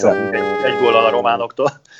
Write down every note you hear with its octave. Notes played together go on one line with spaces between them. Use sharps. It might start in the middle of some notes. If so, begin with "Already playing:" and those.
Already playing: G2
G4
G#4
G2